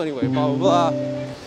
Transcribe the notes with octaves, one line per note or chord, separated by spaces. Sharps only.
C3
D4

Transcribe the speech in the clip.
anyway, blah, blah, blah.